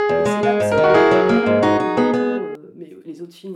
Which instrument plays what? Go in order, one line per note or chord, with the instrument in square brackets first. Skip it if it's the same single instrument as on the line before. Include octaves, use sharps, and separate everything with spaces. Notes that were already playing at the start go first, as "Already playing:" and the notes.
Already playing: [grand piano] G#4
[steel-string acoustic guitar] E2
G#3
G#3
G#2
[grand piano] A#4
[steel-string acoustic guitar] D#3
[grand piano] F#4
A#4
[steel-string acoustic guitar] E4 [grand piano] G#4
[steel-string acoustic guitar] F#3
A#3
G#2
[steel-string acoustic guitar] D#4 [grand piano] F#4
[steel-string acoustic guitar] D#4
[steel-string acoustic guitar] B3 [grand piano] G#4
[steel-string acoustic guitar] B3